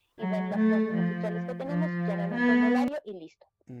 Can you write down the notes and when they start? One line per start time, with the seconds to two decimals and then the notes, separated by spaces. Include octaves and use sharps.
0.19 F#3
0.55 A3
0.94 F3
1.68 F3
2.34 B3